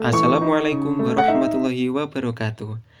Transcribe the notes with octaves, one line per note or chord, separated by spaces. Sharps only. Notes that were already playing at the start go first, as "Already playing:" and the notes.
Already playing: A3
E3 C#6
D#4
C#3
A3
F#5
D#4 E5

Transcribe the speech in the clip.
Assalamualaikum warahmatullahi wabarakatuh.